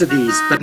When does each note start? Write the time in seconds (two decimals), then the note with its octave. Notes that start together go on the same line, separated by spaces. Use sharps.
0.10 F#4
0.28 D#4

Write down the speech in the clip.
of these, but